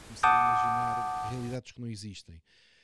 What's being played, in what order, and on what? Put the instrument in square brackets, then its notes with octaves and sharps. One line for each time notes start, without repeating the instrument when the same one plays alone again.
[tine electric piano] F#5 A5 D6 D#6 G6